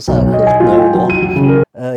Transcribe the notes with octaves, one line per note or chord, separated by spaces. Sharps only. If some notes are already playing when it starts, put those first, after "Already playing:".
B1
D#5
G#5
F4
G5
F#3
D#7
F#3
C#3
A#4